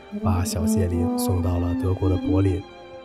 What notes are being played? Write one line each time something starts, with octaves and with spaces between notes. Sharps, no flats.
G#3
A3
B3
A3
G#3
A3
B3
C4
D4
C4
D4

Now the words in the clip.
把小谢林送到了德国的柏林。